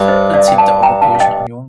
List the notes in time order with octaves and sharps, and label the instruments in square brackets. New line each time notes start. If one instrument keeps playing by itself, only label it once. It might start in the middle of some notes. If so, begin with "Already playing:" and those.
Already playing: [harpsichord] G2
[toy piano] C5 D#5
D5 F5
G5
F5 A5
G5 A#5
F5 A5
F5
D#5 G5